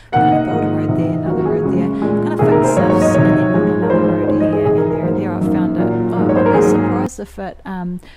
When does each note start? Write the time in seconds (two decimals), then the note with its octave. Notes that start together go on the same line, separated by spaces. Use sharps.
0.12 C3 D#3 A#3 F#5
0.32 D#5
0.50 G#2 F3 A#3
0.89 F2 C3 D#3
1.25 F#2 F3 A#3 F#4
1.37 F#4
1.45 G#4
1.63 F#2 C#3 G#3 F#4
2.02 A#2 G#3
2.39 C3 D#3 A#3 G#4
2.52 A#4
2.64 C5
2.77 G#2 F#3 A#3 C#5
2.90 C#5
3.02 D#5
3.14 C3 D#3 F#3 C#5
3.52 G#2 F3 G#3
3.82 A#4
3.90 G#2 F3 G#3 C5
4.08 C5
4.24 C5
4.28 G#2 D#3 G#3 C#5
4.40 D#5
4.53 G#4
4.65 F2 C3 D#3 G#4
4.78 A#4
4.90 A#4
5.03 G#2 F#3 A#3 C5
5.41 F#2 D#3 A#3
5.78 A#2 F#3 A#3
6.16 G#2 F#3 A#3
6.29 C#5
6.36 C5
6.46 A#4
6.54 G#2 F#3 A#3 G#4